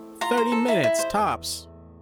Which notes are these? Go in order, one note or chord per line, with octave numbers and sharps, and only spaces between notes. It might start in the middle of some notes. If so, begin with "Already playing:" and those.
F4 A#5
C5
A4
E4
E4
C5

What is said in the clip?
30 minutes, tops.